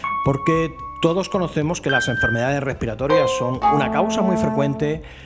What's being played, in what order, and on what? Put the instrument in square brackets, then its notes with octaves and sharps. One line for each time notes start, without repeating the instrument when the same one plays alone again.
[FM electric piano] C#6
G6
[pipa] B3 C5
[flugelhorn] A3 [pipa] F#4 G#4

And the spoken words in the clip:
porque todos conocemos que las enfermedades respiratorias son una causa muy frecuente